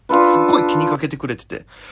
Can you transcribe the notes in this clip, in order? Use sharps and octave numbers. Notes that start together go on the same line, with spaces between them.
D4 F4 A4 B4